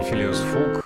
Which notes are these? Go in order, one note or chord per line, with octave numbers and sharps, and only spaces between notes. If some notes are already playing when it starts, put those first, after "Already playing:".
Already playing: G3 C4 F4 A#4
C4
D#3
A4